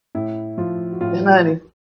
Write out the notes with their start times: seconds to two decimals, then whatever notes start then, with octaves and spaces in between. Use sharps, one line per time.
0.15 A2 E4
0.58 F3 F4
0.92 F#4
1.01 A2 F4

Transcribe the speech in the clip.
Hernani,